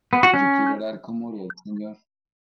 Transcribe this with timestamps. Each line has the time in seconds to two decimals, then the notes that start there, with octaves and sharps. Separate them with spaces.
0.13 B3
0.23 F#4
0.34 C#4